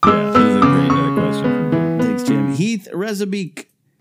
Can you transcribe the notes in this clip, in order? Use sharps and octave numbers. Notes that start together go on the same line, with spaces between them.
D6
G#3 E6
B3 E6
C#3 D6
C#3 C#6
G#3
B3
E3
B3
C#3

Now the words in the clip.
Yeah, it is a great uh, question from Jim. Thanks, Jim. Heath Rezabeek.